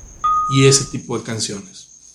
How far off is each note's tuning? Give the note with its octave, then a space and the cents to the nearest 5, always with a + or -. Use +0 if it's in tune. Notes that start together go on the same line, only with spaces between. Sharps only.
D#6 -5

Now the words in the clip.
Y ese tipo de canciones.